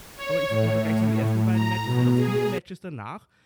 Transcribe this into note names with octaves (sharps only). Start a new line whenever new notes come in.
C#5
A2
A2
A#5
B2
G#4